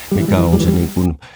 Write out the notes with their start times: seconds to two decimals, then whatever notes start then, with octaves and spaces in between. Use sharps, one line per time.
0.11 G3
0.20 E3
0.28 G3
0.37 E3
0.53 G3
0.60 E3
0.68 G3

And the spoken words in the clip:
mikä on se niin kuin